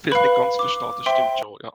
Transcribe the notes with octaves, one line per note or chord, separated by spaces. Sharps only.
B4 F5 B5
D6
C5 E5 G5 C6